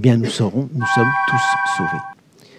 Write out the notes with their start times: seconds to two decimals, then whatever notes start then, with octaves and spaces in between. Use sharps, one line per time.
0.81 G5 B5 C#6 G6